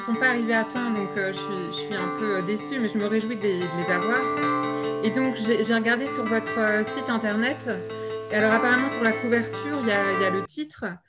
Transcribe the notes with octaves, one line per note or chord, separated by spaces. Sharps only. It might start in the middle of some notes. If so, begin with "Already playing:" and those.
Already playing: G3
D3
D3
G3
G3
D3
D3
G3
G3
D3
C4
D3 D4
G3
G3
D3
C3
A3
A3
C3
C3 C4
A3
D4
A3
D4
C3
D4
C3 C4
A3
A3
C3
C3
A3
A3
C3
A2 D4
A3 E4
A3 G4
A2 E4
A2 C4
A3
A3
A2
A2
A3
A3
A2
C4
A2 D4
A3
E4
A3
A4
A2
A2
G3
G3
C4
A2 D4
E4
A2 G4